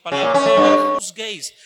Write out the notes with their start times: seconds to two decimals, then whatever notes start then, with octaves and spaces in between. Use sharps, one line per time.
0.12 C#3
0.23 A#2
0.34 C#4
0.46 A3
0.57 G2